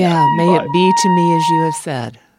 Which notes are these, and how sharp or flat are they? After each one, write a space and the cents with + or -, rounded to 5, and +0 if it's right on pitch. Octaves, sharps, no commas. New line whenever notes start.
A#5 +40
A#5 +5